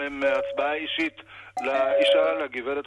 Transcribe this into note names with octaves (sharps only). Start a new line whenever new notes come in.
C#5
D5
F#5
E5
C#5
C#5
B4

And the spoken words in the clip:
הם הצבעה אישית לאישה, לגברת